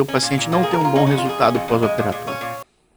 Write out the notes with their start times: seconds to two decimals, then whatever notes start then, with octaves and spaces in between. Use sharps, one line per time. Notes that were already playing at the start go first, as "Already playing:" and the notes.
0.08 C#4
0.22 A#2
0.38 A#2
0.52 A#3 F4
0.63 F2 G#4
0.73 A#4
0.81 F2 F4
0.95 C#4 D#4
1.06 F2 C#4
1.18 F4
1.25 F2 G#4
1.40 C#4
1.55 F2
1.68 F2
1.83 G#3
1.98 A#2
2.12 A#2
2.27 C#4 C#5
2.41 A#2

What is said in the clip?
o paciente não ter um bom resultado pós-operatório.